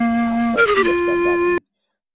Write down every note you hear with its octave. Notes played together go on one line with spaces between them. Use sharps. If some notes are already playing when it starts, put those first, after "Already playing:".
Already playing: A#3
A#4
G#4
G4
F4